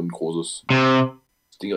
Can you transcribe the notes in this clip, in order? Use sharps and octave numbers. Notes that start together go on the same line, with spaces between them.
C3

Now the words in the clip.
ein großes Ding.